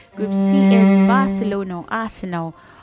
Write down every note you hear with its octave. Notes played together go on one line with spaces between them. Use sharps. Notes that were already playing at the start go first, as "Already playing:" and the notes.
G3